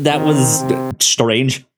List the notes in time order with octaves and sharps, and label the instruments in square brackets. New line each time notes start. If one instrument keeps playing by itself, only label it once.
[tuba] D#3 [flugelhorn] C4
[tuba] C3